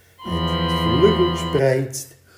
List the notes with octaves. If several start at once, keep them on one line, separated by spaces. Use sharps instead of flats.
E2 F3 B5 C6